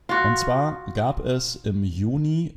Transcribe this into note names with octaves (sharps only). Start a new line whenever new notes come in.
F4 F#4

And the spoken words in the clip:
Und zwar gab es im Juni